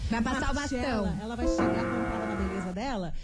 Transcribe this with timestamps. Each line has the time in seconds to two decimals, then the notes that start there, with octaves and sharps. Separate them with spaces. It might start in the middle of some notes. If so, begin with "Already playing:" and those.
0.37 F#6
1.42 E4 C5
1.59 C2 F#2 A#2